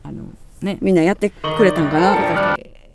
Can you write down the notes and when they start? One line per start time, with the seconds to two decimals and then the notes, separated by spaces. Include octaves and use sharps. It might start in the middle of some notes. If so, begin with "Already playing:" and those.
1.44 D#3 D#4 D#5 C#6 F#7 G7
1.59 D5
1.75 C2
1.97 A4 A#4 C5 A5 A#5
2.14 A#1 F3 D4 G5 C#7
2.34 G#1 G3 D4 D6 F6 F#6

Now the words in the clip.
あのね。みんなやってくれたんかな。小竹